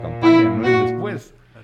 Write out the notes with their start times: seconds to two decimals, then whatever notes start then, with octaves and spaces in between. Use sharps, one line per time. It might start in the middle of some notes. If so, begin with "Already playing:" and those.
Already playing: A#2
0.22 E4
0.63 F#4